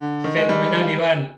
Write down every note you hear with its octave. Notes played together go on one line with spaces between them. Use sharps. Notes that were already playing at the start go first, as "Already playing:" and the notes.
Already playing: D3
D#3
G#3
G3